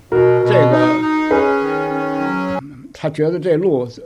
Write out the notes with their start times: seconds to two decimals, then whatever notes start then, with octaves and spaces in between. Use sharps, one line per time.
0.11 B2 F#4 A#4
0.42 B2
0.71 D#4
1.01 D#4
1.31 C#4 G#4 B4
1.61 D#3
1.91 C#4
2.20 F#3